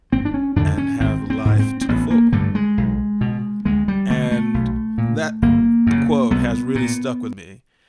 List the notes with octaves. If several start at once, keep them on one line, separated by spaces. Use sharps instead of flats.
G1 C4
D4
C#4
F2 D3 D4
C#4
G#1 C4
C4
G#2
C4
C4
A1 B3
A#3
G2 D3 A3
G#3
B1
B2
D2 G#3
G3
D3 A3
A3
B1
A#2
G1 A#3
F#2 C#3
C2 B3
A#2